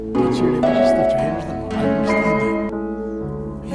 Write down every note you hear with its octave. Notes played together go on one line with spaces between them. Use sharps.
D#2 B2 G#4
C#4 D5 E5 F#5
F2
G#3 A3
D#5 B5 C7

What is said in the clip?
That's your day. Would you just lift your hand? There's nothing wrong. I understand that.